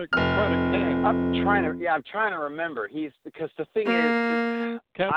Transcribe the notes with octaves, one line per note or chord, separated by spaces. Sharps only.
F1 F2 F6
F2
A#3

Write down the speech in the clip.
a quite a cast. I'm trying to yeah, I'm trying to remember. He's because the thing is, Captain